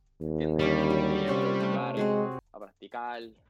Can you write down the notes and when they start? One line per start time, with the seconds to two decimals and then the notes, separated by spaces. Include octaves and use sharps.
0.22 D#2
0.59 D3 G3 C#4 B5
0.90 F#3
1.28 C3 C#4 C5
1.60 A3
1.97 G#3 C4 F#4 G#4